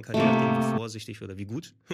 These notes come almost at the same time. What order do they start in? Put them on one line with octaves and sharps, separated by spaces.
A3 C3 A#3